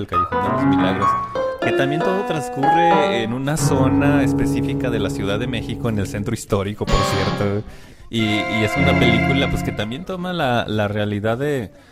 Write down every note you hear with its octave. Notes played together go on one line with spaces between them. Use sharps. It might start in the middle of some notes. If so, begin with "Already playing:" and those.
D#6
B3
C3
C#3
B1
C#6
C5
F4
B3
G#4
G3
G1 C#2 D#3
C#3 F3 G3 C4 C#4 C#5
E4 C5 F5
F2 C#3